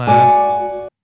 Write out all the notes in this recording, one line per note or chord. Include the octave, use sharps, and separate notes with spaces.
F#4 D5 G#5